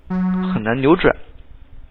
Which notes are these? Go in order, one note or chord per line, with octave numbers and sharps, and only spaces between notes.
F#3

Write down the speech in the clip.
很难扭转。